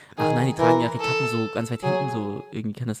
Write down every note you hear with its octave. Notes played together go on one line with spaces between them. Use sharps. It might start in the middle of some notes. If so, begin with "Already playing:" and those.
D#3 G#4
E3 A#4
A4
F#3 G#4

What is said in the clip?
Ach nein, die tragen ja ihre Kappen so ganz weit hinten, so irgendwie kann das